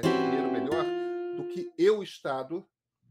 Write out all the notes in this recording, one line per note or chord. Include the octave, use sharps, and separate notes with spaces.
C4 C#4 E4 F#4 G4 B4
F4